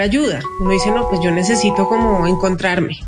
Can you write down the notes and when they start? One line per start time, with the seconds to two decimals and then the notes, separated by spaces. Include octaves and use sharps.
0.23 F#4 B6
0.44 F#4 C#6
0.66 B4 B5
0.80 F#5
0.87 B4 G#5
1.10 F#4
1.31 F#4
1.42 F#5
1.53 B4 G#5
1.69 B5
1.74 F#4 A5
1.95 F#4 B5
2.18 F#4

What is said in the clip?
ayuda. Uno dice, no, pues yo necesito como encontrarme,